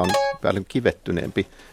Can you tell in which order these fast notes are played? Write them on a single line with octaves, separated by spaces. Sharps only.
A5 G#5 C#5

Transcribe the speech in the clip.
on paljon kivettyneempi